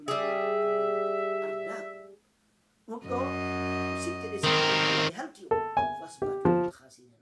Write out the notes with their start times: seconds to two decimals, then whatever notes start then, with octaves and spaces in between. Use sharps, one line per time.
0.08 G3 G4 G#4 E5
3.06 F#2 D#5
4.44 D#3 C4 A#4
5.51 A4
5.77 G#5
6.22 G4
6.45 F3